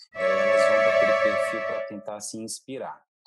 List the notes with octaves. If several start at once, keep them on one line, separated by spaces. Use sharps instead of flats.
C#5 D5 E5